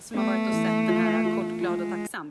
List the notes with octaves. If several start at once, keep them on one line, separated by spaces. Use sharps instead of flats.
A3 B3
E3
F4
F4
G#3 F4